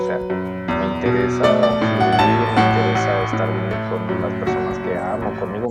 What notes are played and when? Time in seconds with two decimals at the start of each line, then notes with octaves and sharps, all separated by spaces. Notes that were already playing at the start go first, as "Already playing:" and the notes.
Already playing: F#3 B4
0.30 F#2
0.68 E2
1.06 B2
1.43 A3 D5
1.63 D5
1.81 A2
2.00 F#5
2.12 F#5
2.19 A1 A5
2.57 A2 F#5
2.95 A1 F#5
3.33 A2
3.71 A3
4.09 F#2
4.47 F#1 F#4
4.84 F#2
5.22 A1